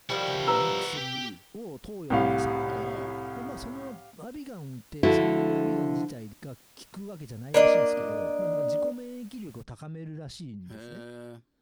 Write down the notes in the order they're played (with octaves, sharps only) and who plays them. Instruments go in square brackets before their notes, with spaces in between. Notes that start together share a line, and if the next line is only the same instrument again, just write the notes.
[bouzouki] D#3 F3 G3 [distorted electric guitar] E4 F#4
[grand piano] B4 A#5 E6
[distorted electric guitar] G4 G5
[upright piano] C2 A2 [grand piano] G4 F5
[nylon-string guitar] D3 F3 E4 F#4 A4
[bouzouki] A#3 D4 D#5